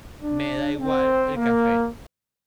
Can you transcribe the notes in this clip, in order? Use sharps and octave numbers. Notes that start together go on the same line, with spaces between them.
D4
C4
A#3